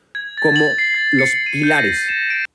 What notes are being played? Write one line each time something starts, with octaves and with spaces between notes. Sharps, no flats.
G#6
A6
F#7
C7
A6
C#7
D#7
G6
A#6
E7
D7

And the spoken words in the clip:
como los pilares.